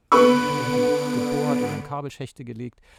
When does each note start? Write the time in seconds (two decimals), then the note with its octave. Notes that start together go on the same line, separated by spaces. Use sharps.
0.12 D3 B3 B4 B5 C#6 D7